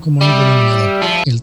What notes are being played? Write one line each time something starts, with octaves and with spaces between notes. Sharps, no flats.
G3 E5
F3